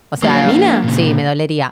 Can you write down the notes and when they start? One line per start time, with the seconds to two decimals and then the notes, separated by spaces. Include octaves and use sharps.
0.23 A#3 D4
0.84 A#2 C#3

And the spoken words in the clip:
O ¿Con la mina? Sí, me dolería.